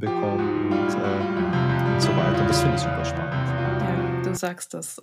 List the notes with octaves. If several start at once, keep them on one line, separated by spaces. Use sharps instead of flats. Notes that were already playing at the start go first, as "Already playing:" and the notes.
F3 G4
F3
G#2 F#4
G#2
G3 F4
A2
G3 F#4
G3 F4
F2 F4
C3
F2 F4
G3
C#3 E4
E2 F4
E2 F4
C#3 F4
F3 F4
E2
E2
E2
C3
E2
F4
G3 F#4
C3 F4
F3 F#4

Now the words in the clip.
bekommen und, äh, mhm. und so weiter. Und das finde ich super spannend. Ja, du sagst das.